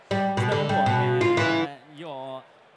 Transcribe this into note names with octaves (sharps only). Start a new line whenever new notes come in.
G3
B2
D3
G3
B2
F4
E3